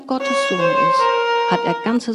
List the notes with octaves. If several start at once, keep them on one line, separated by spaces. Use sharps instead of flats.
C#5
C5
A#4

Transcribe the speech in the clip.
Gottes Sohn ist, hat er ganze